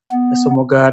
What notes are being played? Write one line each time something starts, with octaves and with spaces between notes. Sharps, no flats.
B3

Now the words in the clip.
Semoga